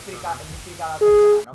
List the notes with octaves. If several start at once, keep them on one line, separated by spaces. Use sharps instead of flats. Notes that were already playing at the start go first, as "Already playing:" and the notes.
G#4